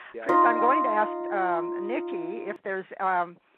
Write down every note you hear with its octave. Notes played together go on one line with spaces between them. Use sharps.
D#4 F4 D#5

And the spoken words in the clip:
Yeah, Chris, I- I'm going to ask um, Nikki if there's um,